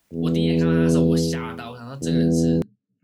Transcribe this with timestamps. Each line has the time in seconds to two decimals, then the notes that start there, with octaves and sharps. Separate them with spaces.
0.13 E2
2.01 E2